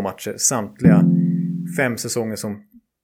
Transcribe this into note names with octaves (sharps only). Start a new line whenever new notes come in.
D#3 F3 A3 C4